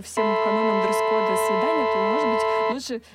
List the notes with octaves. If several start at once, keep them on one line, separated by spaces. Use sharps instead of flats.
A4 E5 B5 C6